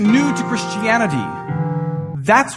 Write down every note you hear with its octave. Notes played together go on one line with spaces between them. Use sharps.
D#3 F3 G4 A#4
G#2 D3 E3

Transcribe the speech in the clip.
new to Christianity, that's